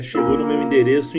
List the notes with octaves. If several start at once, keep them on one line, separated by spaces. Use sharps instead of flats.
A#3 D4 F4 A#4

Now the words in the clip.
chegou no meu endereço